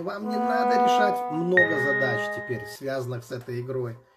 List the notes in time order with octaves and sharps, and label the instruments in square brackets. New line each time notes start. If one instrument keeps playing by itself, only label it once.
[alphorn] B3
[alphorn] G#3 [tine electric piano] A#6